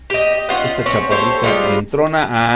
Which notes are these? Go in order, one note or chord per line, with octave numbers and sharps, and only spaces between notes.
G4 D#5
C#4 F4 F#5
C4 C#4 C#5
G4 A4 C5 C#5
G3 G#3 F4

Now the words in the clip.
Esta chaparrita en trona.